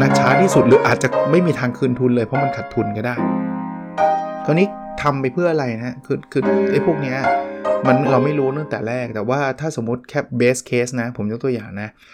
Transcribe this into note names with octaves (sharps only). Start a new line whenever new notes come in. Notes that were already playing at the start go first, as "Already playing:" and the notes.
Already playing: C#2 C#3 G#3 C#4
C#5 F5
C#5 F5
C5 D#5
A#4 C#5
C5 D#5
C#5 F5
G#2 F3 C4
D#5 G5
G#2 G3 C#4
C#5 F5
C5 D#5
D#5 G5
G#4 C5